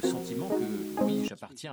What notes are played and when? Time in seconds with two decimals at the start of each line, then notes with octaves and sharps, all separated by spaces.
0.03 F3 C4 F#4 A#4
0.50 G#3 D#4 F#4
0.97 G#3 C4 D#4 G#4